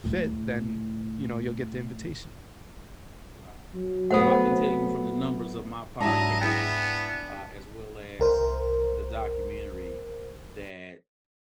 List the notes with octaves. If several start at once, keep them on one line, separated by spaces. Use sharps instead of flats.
C#2 A2
F#3
A3 B3 A4 C5 F#5
G#2 F#3 D4 E4 D#5 A#5
B3 E4 G#4 G5
C2 A#4 C5